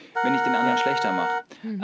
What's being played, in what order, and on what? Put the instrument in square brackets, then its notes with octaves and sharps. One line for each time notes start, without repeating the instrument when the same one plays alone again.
[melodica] A#4 F#5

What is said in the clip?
wenn ich den anderen ja. schlechter mache. Mhm.